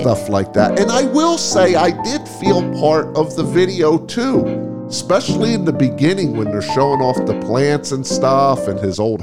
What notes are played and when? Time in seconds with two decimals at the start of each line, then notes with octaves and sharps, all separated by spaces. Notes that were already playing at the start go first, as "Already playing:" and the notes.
Already playing: A2 G3 D4 D#5 F#5
0.11 D5
0.57 F#3 A#3 D4 D#5
0.64 D5
0.69 C5
0.81 A#4
0.93 C5
1.51 A2 G3 A#3 D#4 F#5
1.75 G5
1.99 A5
2.46 C3 F#3 C4 D#4 A5
2.93 A#4
3.17 C5
3.40 C3 F#3 A3
4.34 A#2 F#3 C4 D#4 C5
5.28 D3 F#3 A#3 D4
5.75 D5
6.22 D3 A3 D4
6.46 D#5
6.69 A5
6.81 A#5
6.93 A5
7.04 C5
7.16 F#3 C4 D#4 A#4
8.10 F#3 C4 D#4 C5
8.57 D5
8.73 D5